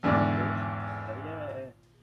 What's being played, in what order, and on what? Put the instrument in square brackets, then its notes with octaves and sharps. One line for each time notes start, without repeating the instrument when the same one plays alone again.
[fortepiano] G#1 E2 G#2 D3 D5